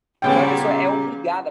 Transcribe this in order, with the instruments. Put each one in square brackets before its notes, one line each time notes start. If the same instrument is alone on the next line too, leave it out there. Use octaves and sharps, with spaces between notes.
[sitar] A#2 C#3 G3 [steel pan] B3 C#4 G5